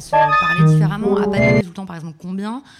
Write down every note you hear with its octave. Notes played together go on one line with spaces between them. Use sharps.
D5 D#5 A5 G#6
D#6 A6
D#3
G3 G#3
C#2 B2 G#3 A3 D5 C7